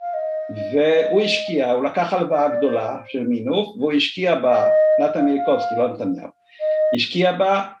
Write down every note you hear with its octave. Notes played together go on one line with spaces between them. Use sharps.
F5
D#5
D5
D5
C5
D#5
F5
F5
D#5